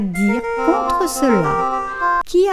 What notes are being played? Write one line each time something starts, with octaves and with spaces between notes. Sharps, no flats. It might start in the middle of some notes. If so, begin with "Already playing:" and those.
F5
A#4
A#4
C4
A#3
F4
C4
C4
A#4
G4
C4
G4
C5
F4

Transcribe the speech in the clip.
dire contre cela. Qui